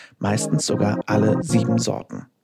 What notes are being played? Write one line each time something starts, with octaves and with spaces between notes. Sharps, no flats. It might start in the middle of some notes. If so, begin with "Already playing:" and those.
D#3 G#3 C#4
F3 C4 D#4
C3 F3 C4 D#4
A#2 F3 A#3 C#4